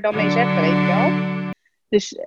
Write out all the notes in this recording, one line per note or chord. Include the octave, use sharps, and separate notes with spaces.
D3 F#3 D4